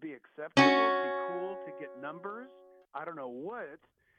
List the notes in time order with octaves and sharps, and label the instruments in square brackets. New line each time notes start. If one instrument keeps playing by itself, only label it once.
[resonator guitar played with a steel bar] C#4 F#4